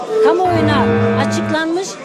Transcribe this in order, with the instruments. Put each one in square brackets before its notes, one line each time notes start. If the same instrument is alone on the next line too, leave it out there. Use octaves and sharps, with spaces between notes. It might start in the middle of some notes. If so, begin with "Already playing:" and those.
[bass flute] A4
[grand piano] A2
[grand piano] G#2 [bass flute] A#4
[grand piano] G#2
A2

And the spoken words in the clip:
kamuoyuna açıklanmış